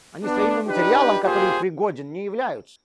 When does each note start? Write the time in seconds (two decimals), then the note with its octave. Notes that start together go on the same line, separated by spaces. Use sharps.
0.23 B3 D4
0.66 D4 D#4 G4 B4
1.24 A#3 F4 G4 G#4 C5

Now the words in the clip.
Они строительным материалом, который пригоден, не являются.